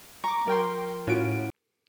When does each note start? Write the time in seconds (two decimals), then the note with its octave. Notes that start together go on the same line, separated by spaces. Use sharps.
0.24 A#5 C#6 D6
0.48 A#4 G5 C6
1.07 A2 C#4 F4 F#4 D7